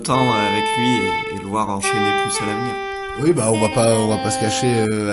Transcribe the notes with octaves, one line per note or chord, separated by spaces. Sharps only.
A4
G4
A4
G4
D#4
C4
A#3
C4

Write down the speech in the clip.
temps avec lui et, et le voir enchaîner plus à l'avenir. Oui, bah on va pas, on va pas se cacher euh,